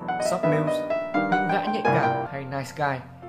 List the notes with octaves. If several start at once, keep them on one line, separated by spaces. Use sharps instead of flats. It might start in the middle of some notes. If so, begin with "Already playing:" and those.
Already playing: E2 B2 F#3
F#5
D#5
E5
G2 D#3 G3 B3 E5
D#5
E5
G2 D#3 G3 F5
F#5
G5
G5
C2 A#2 G3 A#3 G#5
G5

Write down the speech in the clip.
soft males, những gã nhạy cảm hay nice guy,